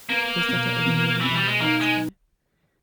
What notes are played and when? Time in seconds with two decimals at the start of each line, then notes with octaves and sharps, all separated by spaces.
0.09 A#3 B3
0.48 B2
0.86 B2
1.21 B2 E3
1.35 G3
1.48 G#3
1.61 A#3 D#4
1.81 G#3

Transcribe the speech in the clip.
flüsterte Elinora ehrfurchtsvoll